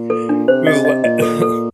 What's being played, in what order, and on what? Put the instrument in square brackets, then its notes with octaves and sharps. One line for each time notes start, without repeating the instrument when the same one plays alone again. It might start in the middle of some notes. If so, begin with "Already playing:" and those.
Already playing: [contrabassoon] A#2
[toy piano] A4
D4
[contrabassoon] C3 [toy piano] C5
[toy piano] D#5
D#5
[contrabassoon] A#2 [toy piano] D#5
[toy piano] A4
A4